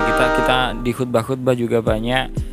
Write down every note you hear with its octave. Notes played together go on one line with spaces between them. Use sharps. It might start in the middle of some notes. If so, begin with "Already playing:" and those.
Already playing: D#4 G4 A#4 D6